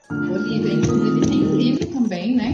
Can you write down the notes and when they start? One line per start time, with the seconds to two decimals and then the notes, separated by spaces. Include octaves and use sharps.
0.10 D3 A3 D4 F4 F6
0.49 D#3 A#3 F4
0.89 D#3 A3 C4 F4 D#6
1.28 D#3 G3 C4